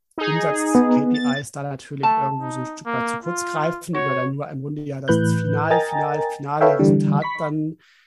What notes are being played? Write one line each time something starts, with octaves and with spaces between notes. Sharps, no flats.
D#4 G#4
B3
A6
A3 A5
D#4
A#3
F4
F#4 C#5
A2 E3 B4 F#6 G6
A#4 D#5 G5 G#5 A#5 A6
A4 B4 C#5 E5 F5 G5
D3 E3 G3
B5 C#6 B6